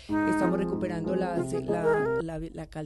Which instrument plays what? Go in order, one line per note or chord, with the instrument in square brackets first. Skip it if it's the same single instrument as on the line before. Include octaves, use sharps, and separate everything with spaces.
[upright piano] G#2 [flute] D#4
[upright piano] F3 G#3 C4
G#2
F3 G#3 C4
[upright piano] C3 [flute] F4
[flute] G#4
[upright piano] G#3 D#4 [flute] G#4
[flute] A#4
G#4
[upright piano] C3
[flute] A#4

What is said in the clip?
estamos recuperando la, la, la, la,